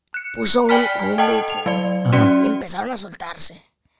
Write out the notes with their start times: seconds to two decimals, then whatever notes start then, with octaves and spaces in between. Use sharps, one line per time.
0.14 F#6 C#7
0.69 D5 G5 G#5 B5 F6 B6
1.18 A4 D#5 F#5 G5 A5
1.50 F7
1.66 F#3 D5
2.13 C#4 F#4 D5